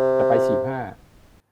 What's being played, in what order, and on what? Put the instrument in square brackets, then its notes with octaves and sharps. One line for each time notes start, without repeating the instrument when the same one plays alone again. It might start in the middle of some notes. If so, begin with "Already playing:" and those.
Already playing: [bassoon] C3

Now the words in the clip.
จะไปสี่ห้า